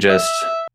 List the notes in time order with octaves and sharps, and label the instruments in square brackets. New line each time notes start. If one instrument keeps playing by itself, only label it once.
[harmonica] E5